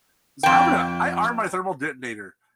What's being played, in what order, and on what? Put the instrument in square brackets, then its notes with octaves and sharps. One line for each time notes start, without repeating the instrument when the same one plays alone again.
[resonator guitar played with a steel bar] F2 G5